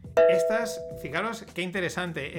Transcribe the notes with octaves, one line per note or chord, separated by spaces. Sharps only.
B4 E5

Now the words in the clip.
estas, fijaros qué interesante.